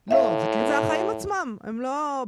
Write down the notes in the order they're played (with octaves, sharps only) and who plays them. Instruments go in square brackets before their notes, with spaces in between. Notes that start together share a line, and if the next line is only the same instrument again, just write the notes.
[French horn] A2 [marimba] E5 F5